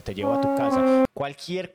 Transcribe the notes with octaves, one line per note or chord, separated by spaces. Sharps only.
C#4
C4